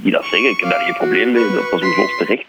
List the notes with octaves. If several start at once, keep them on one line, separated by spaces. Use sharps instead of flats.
C#6
F5 D6
F#4
B4 C#6
C6 B6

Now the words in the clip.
die dat zeggen. Ik heb daar geen probleem mee. Dat, is hun volste recht.